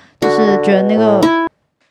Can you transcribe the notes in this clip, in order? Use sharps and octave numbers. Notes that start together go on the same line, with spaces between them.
D3 F#4
D3
B2
A2
E4